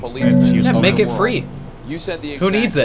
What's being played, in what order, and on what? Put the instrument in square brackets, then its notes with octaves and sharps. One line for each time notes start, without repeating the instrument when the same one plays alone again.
[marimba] C#3 F#3 B3 C#5